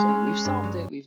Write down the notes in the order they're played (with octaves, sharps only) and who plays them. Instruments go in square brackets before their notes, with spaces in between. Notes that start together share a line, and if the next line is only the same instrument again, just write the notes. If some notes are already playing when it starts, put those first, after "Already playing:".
Already playing: [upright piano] G#3
[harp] C#4
C#4
G2
F#3